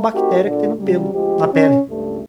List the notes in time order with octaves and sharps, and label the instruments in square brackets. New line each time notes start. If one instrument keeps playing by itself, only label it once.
[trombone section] A3 C4 D#4 F#4 G4 A#4
A#2 D3
C2 C#3 F#3 G3
D2 F3 G#3 F4 G4
C#4
C#2 G2 A3